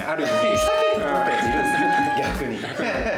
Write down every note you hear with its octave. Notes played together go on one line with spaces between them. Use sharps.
D#5
G#5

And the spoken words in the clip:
ある意味。避けて撮ったやついるんですね逆に。